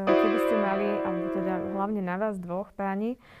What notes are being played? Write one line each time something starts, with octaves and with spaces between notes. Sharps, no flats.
E4 F#4 C5 D5 D#6